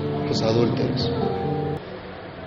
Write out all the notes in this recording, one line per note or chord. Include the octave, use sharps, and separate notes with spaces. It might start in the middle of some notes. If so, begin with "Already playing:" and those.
Already playing: G2 D3 A3 F#4
G2
F#3
C3
E2
F#1
A4
F#3 G4
D3